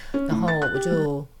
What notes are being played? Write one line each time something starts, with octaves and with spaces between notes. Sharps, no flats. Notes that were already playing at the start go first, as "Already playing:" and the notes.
C#4
A2
A6
F#6
G4
G3